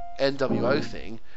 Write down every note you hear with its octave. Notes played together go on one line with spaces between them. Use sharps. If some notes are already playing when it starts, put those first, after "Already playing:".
Already playing: F5
A#2 F3 G#3 C#4